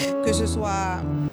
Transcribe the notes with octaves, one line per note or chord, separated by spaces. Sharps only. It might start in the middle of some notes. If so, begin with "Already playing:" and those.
Already playing: C#4
E2
E2
D3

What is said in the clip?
Que ce soit